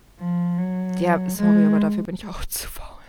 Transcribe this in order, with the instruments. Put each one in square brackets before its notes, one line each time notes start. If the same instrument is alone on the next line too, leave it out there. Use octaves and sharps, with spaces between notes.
[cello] F3
F#3
G#3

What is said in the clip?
Ja, sorry, aber dafür bin ich auch zu faul.